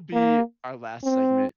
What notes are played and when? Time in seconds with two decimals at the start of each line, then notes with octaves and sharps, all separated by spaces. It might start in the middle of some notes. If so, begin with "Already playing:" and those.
0.13 A#3
1.04 C4